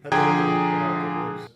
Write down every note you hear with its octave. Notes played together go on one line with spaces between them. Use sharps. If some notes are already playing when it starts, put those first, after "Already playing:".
D3 F3 G#4 G5 A#5 G#6